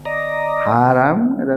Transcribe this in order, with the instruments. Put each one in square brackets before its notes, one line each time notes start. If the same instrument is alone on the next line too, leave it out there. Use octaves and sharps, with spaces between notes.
[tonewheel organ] D5 D#5 A#5